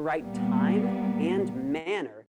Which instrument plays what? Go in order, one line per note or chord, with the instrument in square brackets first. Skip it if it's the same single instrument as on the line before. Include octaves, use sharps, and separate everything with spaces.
[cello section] A#2 G3 A#3 B3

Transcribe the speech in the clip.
right time and manner